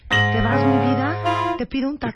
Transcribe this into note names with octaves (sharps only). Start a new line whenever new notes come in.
G#2 A#6 F#7
C#3
E4 F4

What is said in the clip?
¿te vas mi vida? ¿Te pido un taxi?